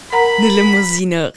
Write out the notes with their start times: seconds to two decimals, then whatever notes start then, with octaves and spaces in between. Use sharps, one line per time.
0.12 A#4 F#5 A#5 B5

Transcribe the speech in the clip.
eine Limousine.